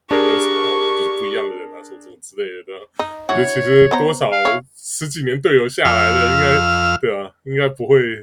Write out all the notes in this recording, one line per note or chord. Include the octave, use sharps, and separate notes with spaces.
D4 G4 G#4 A#4 C#6
D#4
E3 D4 F#4 C#5
B3 C5 A#5
F5
E3 C#5
F2 F5 E6 F6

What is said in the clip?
没有什么了，我们就是不一样的人啊，什么什么之类的。我觉得其实多少十几年队友下来的，应该对啊，应该不会